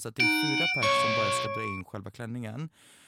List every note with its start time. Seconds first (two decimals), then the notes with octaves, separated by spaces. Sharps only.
0.20 D#4 F#5 D7
0.83 B1 C#5 C#6